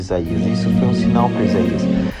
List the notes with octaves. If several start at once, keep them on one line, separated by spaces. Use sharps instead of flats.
A2 F#3 A#3 D#5
D#5
C#5
C5
C#3 F#3 A3 C4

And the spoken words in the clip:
Isaías. Isso foi um sinal para Isaías.